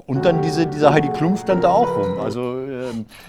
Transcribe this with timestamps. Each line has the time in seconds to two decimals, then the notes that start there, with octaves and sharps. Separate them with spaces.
0.15 D#2 C#3 F#3 A3 F#4
0.32 G4
0.82 A#2 F3 A3 F#4
0.98 G#4
1.49 F2 C#3 F3 A#4
1.83 B4
2.17 C3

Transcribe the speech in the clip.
Und dann diese, dieser Heidi Klum stand da auch rum. Also ähm,